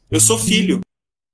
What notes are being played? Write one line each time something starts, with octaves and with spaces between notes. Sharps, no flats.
A2
F#3 A3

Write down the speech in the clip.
Eu sou filho,